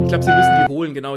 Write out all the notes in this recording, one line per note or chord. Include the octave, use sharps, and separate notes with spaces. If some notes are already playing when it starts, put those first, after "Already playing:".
Already playing: F2 C3 F3
F#5